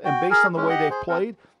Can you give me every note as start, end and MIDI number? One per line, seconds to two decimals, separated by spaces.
0.05 0.27 66
0.05 0.27 79
0.30 0.46 68
0.30 0.46 70
0.57 0.69 56
0.57 0.69 61
0.69 0.88 67
0.69 0.88 75
0.69 0.88 78
0.90 1.02 68
0.90 1.02 72
1.09 1.18 60
1.09 1.18 69
1.09 1.18 70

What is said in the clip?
and based on the way they've played,